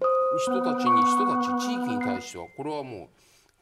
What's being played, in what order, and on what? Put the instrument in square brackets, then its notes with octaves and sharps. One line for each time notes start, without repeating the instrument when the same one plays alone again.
[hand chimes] C5 D#6
[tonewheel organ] B3
[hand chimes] C#6
C7